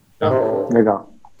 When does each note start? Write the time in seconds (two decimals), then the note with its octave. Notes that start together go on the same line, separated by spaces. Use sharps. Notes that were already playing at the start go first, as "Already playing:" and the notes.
0.22 D#3
0.30 C3
0.41 A2
0.53 G2